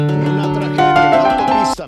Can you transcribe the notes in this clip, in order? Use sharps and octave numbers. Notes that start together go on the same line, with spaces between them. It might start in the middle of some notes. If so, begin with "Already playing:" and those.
Already playing: D3
F#3
D4
F#3
D4
F4 F#5
D4 F5
C4 E5
C4 G5
G#5
C4 A5